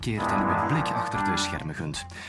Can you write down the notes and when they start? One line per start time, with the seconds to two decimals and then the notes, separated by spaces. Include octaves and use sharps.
0.17 G2 A#2 G#3 B3 E4
0.69 A#2 F3
1.12 G3 D4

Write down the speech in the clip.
keert en u een blik achter de schermen gunt.